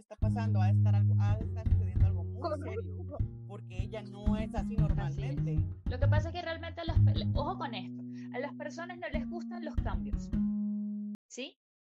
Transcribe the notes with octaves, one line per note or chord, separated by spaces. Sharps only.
G#2
F2
F#2
G#2
F#2
G#2
F#2
A#2
B2
G#3
A#3
G#3
D#3
D#3
C#3
C#3
D#3
F#2
F2
G#2
F2
F#2
G#2
G#2
B2
A#3
B3
A#3
G#3
F#3
G#3